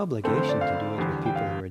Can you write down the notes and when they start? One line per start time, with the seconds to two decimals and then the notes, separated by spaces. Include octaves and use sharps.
0.24 F2 D3 A3 C4 A4
0.37 C5
0.49 D5
0.61 F5
0.98 E2 D3 G3
1.26 G5
1.36 F5